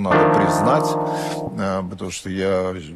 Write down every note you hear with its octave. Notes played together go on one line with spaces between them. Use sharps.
D#3 F3 A3 D4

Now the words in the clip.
надо признать, э, потому что я,